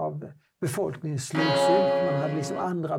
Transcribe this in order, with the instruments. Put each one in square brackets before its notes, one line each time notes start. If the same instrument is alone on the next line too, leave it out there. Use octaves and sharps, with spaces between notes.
[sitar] F2 C#3 C#4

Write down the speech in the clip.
av befolkningen slogs ut. Man hade liksom andra